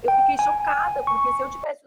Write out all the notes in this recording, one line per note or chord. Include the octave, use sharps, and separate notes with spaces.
G5
G#5
C#6